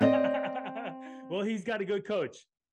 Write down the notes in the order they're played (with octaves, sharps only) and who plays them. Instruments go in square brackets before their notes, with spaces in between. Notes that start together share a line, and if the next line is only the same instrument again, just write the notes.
[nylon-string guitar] C4 D5 D#5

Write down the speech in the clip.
well, he's got a good coach.